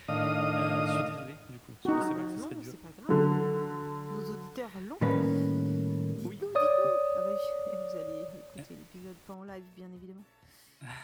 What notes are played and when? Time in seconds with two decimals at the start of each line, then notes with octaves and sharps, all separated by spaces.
0.08 A2 D#3 D4 D#5 F5 D#6
1.85 D#4 F#4
3.09 D3 F#3
5.01 A2 D#3 G3 A#3 C#4 B4
6.55 C#5 D5 D#6